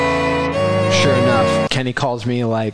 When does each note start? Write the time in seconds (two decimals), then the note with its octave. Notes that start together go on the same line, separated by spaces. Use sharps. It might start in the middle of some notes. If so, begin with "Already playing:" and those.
Already playing: E2 C#3 E3 A3 B4
0.53 G#2 D#3 F#3 C#5
1.30 F#2 D#3 A3